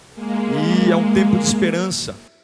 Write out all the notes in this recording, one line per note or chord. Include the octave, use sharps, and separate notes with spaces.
G#3 A#3